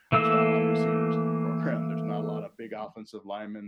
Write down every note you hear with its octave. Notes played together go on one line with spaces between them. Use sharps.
E3 A3 A#3 E6